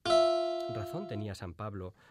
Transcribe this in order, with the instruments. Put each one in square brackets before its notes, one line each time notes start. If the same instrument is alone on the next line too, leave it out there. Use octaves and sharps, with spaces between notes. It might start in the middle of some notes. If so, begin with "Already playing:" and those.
[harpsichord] F4 E5